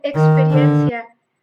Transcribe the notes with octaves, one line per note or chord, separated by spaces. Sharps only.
D#3
D3